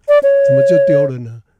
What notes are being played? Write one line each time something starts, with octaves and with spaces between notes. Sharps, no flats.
D5
C#5